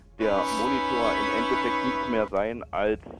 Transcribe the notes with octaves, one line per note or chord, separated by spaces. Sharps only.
C#4 D#4 B4 C#5 E5 B5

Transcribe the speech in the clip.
der Monitor im Endeffekt nichts mehr sein als